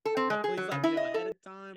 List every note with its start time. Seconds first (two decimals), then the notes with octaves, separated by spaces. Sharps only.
0.05 A4
0.17 C4
0.30 G#3
0.44 G#4
0.57 F#3
0.71 C#3
0.84 E4
0.97 D#5
1.14 A4